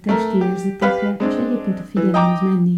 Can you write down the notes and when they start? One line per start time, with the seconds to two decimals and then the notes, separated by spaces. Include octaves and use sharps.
0.09 A3 A#4
0.41 G4
0.81 G4 B4 F5
1.20 G#3 C4 D4
1.97 E3
2.14 D#5 G5 A#5 D6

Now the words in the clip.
testi érzetekre, és egyébként a figyelem az menni